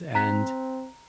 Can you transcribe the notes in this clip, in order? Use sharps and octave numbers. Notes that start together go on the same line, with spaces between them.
C4 A#5 F#6 B6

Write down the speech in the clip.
And